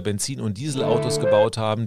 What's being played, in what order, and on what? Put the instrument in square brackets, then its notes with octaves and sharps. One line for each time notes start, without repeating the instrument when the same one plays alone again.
[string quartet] D3 A3 E4 A4
[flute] C5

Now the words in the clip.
Benzin- und Dieselautos gebaut haben.